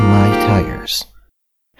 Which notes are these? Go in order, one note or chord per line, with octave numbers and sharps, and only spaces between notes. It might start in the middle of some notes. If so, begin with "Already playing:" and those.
Already playing: G#2 F3 A#3
G4